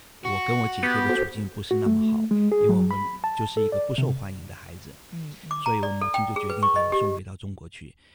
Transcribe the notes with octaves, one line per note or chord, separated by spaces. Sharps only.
F#4 C#6
B3 G4
F#4 A4 C5
F#4
A3
G#3
G#4
F#3
B5
A5
A4
D5
C3
D6
A#5
D5
A4
G5
G#4
B4
C#6
D#5
G4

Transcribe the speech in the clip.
我跟我姐姐的处境不是那么好，因为我们就是一个不受欢迎的孩子。嗯嗯，所以我母亲就决定把我送回到中国去。